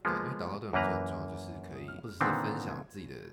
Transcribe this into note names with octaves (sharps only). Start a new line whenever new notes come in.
F3 G#3 A#3 B3
F#2 E3 A#3 B4 A#5
A#2 D3 D#3 B3 C4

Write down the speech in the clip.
对，因为祷告对我们来说很重要，就是可以不只是分享自己的